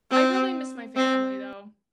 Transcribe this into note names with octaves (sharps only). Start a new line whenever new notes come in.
C4
C4